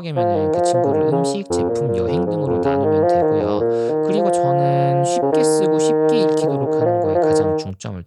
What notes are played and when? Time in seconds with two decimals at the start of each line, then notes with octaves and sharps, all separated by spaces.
0.16 F3
0.36 D#3
0.54 F3
0.74 F3
0.84 C#3
0.92 D#3
1.12 C#3
1.50 F2
1.69 A#2
1.88 A#2
2.08 F2
2.27 G#2
2.46 F2
2.65 C#3
2.84 D#3
3.03 F3
3.23 D#3
3.41 G#2
3.60 A#2
3.89 D#3
4.18 F3
5.22 C#3
5.32 D#3
6.41 D#3
6.47 C#3
6.66 D#3
6.81 D#3
6.86 F3
7.04 D#3
7.15 F3
7.24 D#3
7.43 D#3